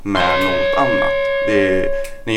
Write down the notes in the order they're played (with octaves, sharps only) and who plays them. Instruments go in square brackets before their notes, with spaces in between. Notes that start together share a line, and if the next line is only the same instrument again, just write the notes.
[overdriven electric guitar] C#5 C6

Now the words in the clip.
med något annat. Är, när